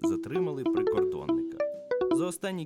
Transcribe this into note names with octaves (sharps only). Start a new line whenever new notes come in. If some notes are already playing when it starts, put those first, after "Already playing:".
E4
F#4
E4
F#4
A4
F#4
E4
D5
B4
F#4
E4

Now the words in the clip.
затримали прикордонника. За останні